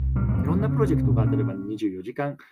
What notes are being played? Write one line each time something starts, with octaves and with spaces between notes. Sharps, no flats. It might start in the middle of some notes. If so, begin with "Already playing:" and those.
Already playing: C2
A#2 G3
G#3
F2 A#3
C4
C#3 C4
C#4
C2 C4
A#2
C#4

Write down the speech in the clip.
いろんなプロジェクトが、例えば24時間